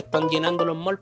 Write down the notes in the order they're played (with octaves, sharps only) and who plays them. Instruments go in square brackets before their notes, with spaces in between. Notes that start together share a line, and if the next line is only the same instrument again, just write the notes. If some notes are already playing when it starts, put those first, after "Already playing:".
[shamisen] C5
B4
C5
C5
D5